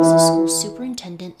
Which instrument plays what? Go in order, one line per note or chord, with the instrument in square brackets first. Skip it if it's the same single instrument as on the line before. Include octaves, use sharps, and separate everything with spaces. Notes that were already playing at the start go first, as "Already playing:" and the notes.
Already playing: [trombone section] E3